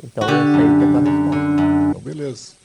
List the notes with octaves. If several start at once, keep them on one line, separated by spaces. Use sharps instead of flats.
F#4
D3 G4
F#2
G3
F#2
D3
F#2